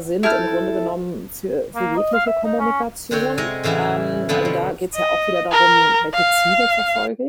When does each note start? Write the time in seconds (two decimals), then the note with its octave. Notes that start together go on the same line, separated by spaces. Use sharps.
0.23 E4 A4 F6 G6
1.76 A#3
1.97 D#5
2.14 F5
2.27 E5
2.44 D#4
2.59 C#4
3.11 D3 C4 F#4 C#5 G5
3.38 C3 G#3 D#5 G#5 A#5
3.63 A2 C#3 E3 E4 G#4
4.29 D3 F3 B3 C4
4.45 B2
4.95 D#5
5.51 A#4
6.14 F5